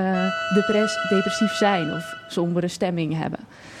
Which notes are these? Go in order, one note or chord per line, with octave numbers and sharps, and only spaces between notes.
E5 F#6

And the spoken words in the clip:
depress, depressief zijn of sombere stemming hebben.